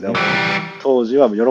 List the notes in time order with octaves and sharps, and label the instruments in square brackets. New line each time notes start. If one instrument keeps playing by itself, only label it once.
[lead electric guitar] E3 G3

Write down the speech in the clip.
でも、当時は喜